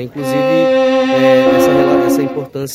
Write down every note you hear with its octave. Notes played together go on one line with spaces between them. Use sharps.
C4
C#4 F4